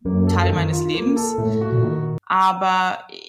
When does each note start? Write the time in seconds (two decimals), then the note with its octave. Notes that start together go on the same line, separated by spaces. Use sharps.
0.05 F#2 A#3
0.27 A4
0.49 D#3
0.72 F4
0.94 A#3
1.16 A4
1.38 A2 A3
1.61 F#4
1.72 A#2
1.83 D#3